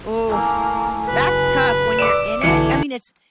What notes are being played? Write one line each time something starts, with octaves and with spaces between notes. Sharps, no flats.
A3 A#3 E4 G#5
F#1 B4
D5 D6 E6 E7
B1 D3 E3 E5 D6 C#7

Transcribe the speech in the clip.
Oof. That's tough when you're in it. I mean, it's